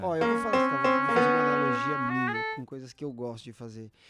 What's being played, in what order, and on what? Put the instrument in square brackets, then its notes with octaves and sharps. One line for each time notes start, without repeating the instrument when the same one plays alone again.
[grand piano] A#3 [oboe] C#4
[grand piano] C4
C4
A#3
B3
[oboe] F#4
G#4
A4